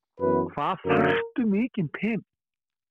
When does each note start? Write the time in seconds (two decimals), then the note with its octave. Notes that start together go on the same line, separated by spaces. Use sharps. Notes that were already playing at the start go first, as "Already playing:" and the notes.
0.20 F#2 E3 B3 B4
0.85 F#2 D3 A#3 A#4